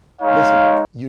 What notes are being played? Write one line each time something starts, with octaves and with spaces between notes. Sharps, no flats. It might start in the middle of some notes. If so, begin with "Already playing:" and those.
G#3 D#4 C#5 F5